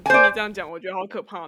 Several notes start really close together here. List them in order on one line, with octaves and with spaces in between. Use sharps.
G#5 C5 D5